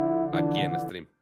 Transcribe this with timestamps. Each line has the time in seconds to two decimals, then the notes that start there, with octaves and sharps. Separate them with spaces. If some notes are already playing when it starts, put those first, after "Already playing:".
Already playing: D3 F3 E4
0.33 E3 D4
0.58 D3